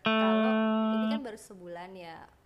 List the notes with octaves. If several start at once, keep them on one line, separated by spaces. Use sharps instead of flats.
A3